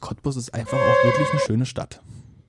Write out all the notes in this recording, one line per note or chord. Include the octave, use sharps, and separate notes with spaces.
C5 C#5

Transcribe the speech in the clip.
Cottbus ist einfach auch wirklich eine schöne Stadt.